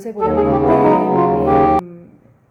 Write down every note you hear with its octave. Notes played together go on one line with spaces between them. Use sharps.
D#2 A4
G#4
C#3
G4
B3
E4
F#3 D#4
C#3
F4
D#2
C#3 G4